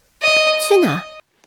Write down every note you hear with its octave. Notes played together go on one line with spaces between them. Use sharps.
D#5